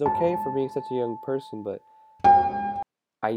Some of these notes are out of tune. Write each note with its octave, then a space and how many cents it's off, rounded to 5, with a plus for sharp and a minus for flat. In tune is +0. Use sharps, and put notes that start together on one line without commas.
A5 -15
G5 +40